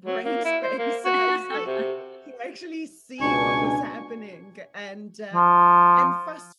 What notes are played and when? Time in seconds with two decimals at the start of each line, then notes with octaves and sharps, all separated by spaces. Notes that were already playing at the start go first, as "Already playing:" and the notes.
0.05 F#3
0.25 A#3
0.45 E4
0.63 C5
0.79 A#3
1.05 F#4
1.49 A4
1.66 C3
3.21 C#2 B2 D4 G#5 C#6
5.34 F3